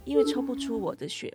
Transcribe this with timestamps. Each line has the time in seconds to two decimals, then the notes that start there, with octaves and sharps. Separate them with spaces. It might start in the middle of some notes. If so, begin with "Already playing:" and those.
0.14 A4
0.24 D4
0.34 C#4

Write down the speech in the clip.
因为抽不出我的血。